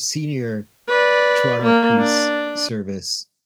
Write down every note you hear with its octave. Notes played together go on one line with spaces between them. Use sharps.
B4 D5
A#3
D4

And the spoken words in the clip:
senior Toronto Police Service